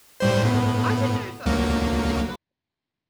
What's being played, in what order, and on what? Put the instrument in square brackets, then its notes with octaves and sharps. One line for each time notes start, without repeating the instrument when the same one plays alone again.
[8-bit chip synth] A2 G3 C5
A2 B3
D2 F#3 A#3